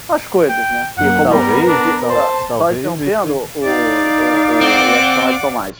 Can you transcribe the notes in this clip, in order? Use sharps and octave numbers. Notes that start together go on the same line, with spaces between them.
G5
F#2 A#3 F#5
G3 B3 A#4
D4
C5 A5
D#4 D5 F5
C4 F#5 D6